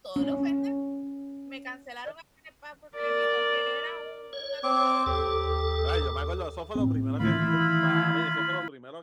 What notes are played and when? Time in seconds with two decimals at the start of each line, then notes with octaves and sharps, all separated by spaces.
0.16 C#4
2.95 A#4 D5
4.33 C#5
4.63 C4 D6
5.06 D#2 G4 A4
6.75 A2 C4
7.19 D#3 E3 A3 E4 F4 F5 B5